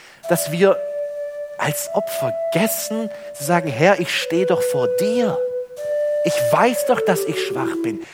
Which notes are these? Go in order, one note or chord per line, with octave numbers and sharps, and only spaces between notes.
E5
D5
E5
D5
C#5
B4
D5
D5
C#5
A4
G4
F#4
E4
E4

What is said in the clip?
Dass wir als ob vergessen zu sagen, Herr, ich stehe doch vor dir. Ich weiß doch, dass ich schwach bin.